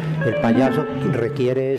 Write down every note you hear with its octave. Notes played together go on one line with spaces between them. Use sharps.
C#5
D5
A#3
C4
A4